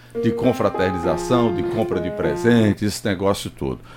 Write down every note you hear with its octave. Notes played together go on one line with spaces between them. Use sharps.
A#3
C4
G#4
F3
F4
F4
G#3
F3
C3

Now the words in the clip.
de confraternização, de compra de presentes, esse negócio todo.